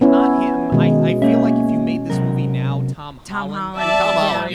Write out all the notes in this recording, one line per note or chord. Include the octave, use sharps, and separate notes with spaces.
B3 C#4 E4
B2 D#3 G#3
A#3 C#4 E5
C3 F#3 A#4
D5 E5 A5